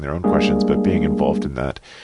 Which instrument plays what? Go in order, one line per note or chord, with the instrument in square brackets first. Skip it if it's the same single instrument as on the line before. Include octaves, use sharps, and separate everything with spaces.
[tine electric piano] G3 G#3 A#3 D4 G#4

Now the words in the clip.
their own questions, but being involved in that.